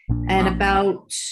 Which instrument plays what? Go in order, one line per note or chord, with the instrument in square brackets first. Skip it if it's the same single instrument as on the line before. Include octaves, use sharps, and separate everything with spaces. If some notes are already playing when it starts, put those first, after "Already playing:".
[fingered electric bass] A#1 A#2 D4